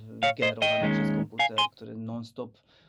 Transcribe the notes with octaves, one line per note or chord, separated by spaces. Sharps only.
C#5 F5
C5 D#5
D#5 G5
D#2 D#3 G#3 C#4
F5 G#5
G#5 C6